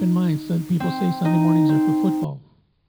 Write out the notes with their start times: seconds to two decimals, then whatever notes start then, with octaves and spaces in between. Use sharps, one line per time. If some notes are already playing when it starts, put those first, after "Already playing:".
Already playing: D#4
0.80 C4
1.25 D#4
1.69 C4